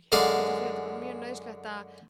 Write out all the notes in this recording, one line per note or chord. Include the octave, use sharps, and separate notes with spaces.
F#2 D3 G#3 F5 G#5 D6